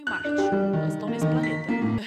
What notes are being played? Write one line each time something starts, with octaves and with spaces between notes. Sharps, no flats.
F#6
D4
G4
G3
D#3
A#3
D#3
B6
A#3
A2